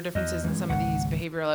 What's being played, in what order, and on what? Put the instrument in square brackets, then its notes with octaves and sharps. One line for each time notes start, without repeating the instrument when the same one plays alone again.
[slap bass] E2 [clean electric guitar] D#5
[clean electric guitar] G2 E3 G#3
[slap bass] G#1 C#2 [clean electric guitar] F#5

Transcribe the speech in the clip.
differences in some of these behavioral